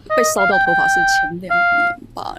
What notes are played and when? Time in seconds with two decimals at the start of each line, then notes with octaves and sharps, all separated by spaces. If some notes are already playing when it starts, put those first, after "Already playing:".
0.10 D#5
0.38 F5
0.52 G5
0.67 G5
1.51 F5